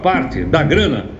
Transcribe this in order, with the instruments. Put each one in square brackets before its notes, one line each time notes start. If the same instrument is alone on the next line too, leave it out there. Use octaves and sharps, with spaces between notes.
[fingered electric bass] C4
A1
F#2
D3
E2